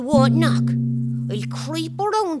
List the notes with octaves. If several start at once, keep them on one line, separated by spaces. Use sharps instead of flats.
C3 A#3